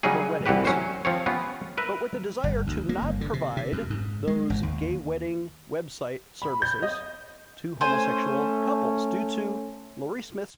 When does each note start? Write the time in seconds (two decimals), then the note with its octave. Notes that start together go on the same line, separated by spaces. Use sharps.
0.03 C#3 F#3 G3 C#4 D#4 G#4
0.46 C2 E3 F#4 G4 B4
0.65 F#3 C#4 C5
1.05 F3 C4 C#5
1.26 B3 C#4 F4 G4
1.77 A#4 B4 E5
2.44 G1
2.67 D2
2.89 A#3
3.02 G1
3.21 D3
3.33 C3
3.57 C3
3.73 F#2
3.90 G#2
4.27 G#3
4.50 G#1
4.63 D#2
6.42 B5
6.62 G6
6.82 D#5
7.81 A3 C#4 C5 G#5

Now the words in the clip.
for weddings, but with a desire to not provide those gay wedding website services to homosexual couples due to Lorie Smith's